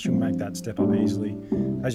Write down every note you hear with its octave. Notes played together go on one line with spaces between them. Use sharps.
G2 F3 C4
A2 G3 D4
C2 C3 G3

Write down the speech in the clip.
she'll make that step up easily. As